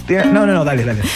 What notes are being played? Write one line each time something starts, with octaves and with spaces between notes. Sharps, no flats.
C#4 D#5